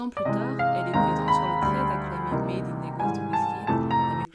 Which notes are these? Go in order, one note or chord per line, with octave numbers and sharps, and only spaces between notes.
D5
C3 E3 G#3 D#5
F5
D#2 D#3 G#3 C4 D#4 A#5
B5
D2 D3 G3
C3 E3 G3 A#3 D#4
G#2 E3 G3 G#5
A5
F2 C3 E3 A3 A5
A#5